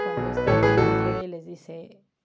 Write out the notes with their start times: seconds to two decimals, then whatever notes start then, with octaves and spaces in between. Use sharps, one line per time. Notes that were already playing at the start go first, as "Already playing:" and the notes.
Already playing: G#4 B4
0.17 B1 B2
0.37 B4
0.47 A1 A2 E3 A4 C#5
0.63 G#4 B4
0.77 A1 A2 E3 F#4 A4